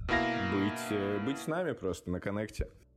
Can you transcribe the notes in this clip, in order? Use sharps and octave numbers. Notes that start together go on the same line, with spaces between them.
B2 A#3 E4 F5 A#6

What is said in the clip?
быть, э, быть с нами просто на коннекте.